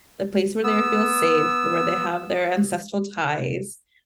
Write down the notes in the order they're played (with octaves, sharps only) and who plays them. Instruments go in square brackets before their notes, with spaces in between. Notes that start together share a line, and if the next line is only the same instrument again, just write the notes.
[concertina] B3 E6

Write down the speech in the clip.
the place where they feel safe, where they have their ancestral ties,